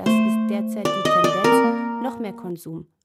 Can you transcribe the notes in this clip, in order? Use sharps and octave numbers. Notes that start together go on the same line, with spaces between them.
A3 C5
D5
D#5
D5
A#4
C4
A#3